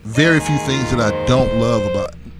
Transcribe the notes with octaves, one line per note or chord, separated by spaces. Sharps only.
D#2 D#3 G#3 D#5
G#4
F4
C5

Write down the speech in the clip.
very few things that I don't love about.